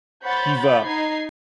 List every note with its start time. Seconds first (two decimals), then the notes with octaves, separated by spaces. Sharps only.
0.24 C5 C#5 F#5 B5 G6 A6
0.84 D#4 G#6 C7